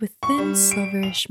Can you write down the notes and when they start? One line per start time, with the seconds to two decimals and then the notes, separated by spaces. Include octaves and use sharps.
0.23 C#6
0.38 G3
0.71 D7
1.03 F7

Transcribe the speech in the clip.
with thin silverish